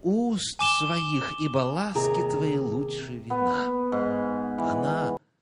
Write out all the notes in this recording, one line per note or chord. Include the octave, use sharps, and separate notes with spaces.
G#5 D6 E7 G7
D#2 C3 G#4 A#5
B3
G#2
E3